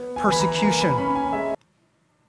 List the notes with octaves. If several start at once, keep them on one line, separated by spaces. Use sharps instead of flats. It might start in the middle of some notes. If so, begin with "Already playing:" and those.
Already playing: B3
G#5
E3 B5
A#5
A#3 G#5
B5
C#4 B5
G#5
G#3 E5